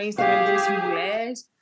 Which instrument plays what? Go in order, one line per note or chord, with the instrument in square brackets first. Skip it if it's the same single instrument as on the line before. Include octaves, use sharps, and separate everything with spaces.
[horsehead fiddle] G4 G#4 [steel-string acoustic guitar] F5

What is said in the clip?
Instagram δίνει συμβουλές.